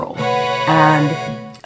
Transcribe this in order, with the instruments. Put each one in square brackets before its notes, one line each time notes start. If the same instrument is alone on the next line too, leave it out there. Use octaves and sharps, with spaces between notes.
[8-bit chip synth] B2 D3 A3 [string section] B4 C#5 F#5